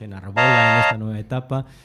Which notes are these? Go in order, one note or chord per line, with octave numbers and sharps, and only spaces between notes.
C#5 D#5 F5 A5 A#5